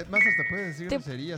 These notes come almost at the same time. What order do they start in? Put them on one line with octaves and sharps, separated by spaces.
C#7 B6 A#6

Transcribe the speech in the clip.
Más hasta puedes decir Te, groserías.